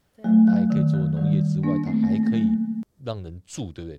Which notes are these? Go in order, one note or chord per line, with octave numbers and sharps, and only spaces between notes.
F#3 A3
F#3
D#3
F#3
D#3 G3
A#3 D4
A3 C4
A#3
A3 C4
A#3
F#3 A3